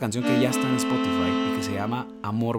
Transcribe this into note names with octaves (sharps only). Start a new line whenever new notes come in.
A#3 D4
A3 C4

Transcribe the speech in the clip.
canción que ya está en Spotify y que se llama Amor